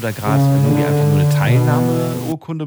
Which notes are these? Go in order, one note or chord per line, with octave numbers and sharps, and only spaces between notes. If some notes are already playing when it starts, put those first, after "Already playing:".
C#3
D3
B2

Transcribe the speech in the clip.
da gerade irgendwie einfach nur eine Teilnahmeurkunde